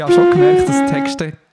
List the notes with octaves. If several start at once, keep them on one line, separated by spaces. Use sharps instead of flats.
F4
F#4
C#4